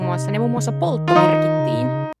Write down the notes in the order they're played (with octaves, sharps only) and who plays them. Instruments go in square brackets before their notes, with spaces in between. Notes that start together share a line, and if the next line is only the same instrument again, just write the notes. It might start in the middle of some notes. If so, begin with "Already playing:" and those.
Already playing: [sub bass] C3 [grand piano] D#4
[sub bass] C#3
C#3
D#3
[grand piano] F4
[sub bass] D#3 [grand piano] D#4
[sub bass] C#3
A#2
C3
C#3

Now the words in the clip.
muassa, ne muun muassa polttomerkittiin.